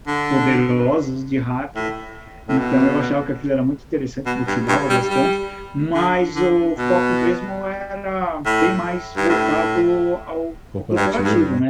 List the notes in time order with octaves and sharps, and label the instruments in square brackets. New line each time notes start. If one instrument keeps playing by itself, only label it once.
[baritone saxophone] D3
A2
A2
B2
B2
G2
G2
G3
G3
D3
D3
B2
A2
G2
A2
G2
G2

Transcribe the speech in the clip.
poderosas de hacking, então, eu achava que aquilo era muito interessante, motivava bastante, mas o foco mesmo era bem mais voltado ao corporativo, corporativo né?